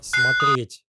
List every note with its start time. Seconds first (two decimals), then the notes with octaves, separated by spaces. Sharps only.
0.13 F#6 C7
0.40 D#6